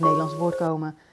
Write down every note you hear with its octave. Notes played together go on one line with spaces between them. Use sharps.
F4 G#4 C#5 C#6
C5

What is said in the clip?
Nederlands woord komen.